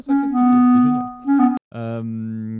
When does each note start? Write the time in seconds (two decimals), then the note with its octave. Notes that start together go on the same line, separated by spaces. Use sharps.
0.09 C#4
0.29 B3
1.27 C#4
1.39 B3